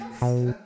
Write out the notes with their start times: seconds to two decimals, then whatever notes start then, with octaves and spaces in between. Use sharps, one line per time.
0.22 B2